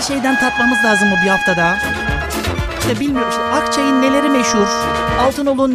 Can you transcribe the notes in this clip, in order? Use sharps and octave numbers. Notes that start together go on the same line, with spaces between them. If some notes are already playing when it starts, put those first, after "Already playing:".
G#5 G#6
A#3 D#5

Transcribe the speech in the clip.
şeyden tatmamız lazım o bir haftada. İşte bilmiyor işte Akçay'ın neleri meşhur, Altınoluk'un